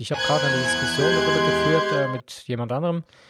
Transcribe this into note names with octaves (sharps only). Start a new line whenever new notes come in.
E2 A#4 C5 G#5 F#6 G#6
G#3 G4 C6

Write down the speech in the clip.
Ich habe gerade eine Diskussion darüber geführt äh, mit jemand anderem,